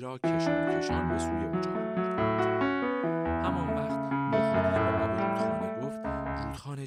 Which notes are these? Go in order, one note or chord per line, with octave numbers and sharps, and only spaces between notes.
E3
D4
F#4
E2
E3
E3
F#3
A3
F#3
A2
F#4
C#4
B3
E3
E2
C#3
A3
C#3
C#3
A3
F#2
A2
A2
G3
A3
A3
A3
C#2
C#2